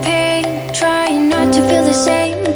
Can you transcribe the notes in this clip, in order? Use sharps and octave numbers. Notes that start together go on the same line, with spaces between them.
C4